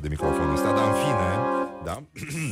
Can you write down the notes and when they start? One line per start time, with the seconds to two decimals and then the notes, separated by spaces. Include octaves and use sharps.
0.21 G3 C#4 F4 G4 C5 G#5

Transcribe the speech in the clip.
de microfonul ăsta, dar în fine, da?